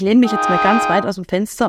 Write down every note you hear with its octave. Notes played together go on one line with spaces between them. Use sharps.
D#4 F4 G#4 G5 D#6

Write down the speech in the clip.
lehne mich jetzt mal ganz weit aus dem Fenster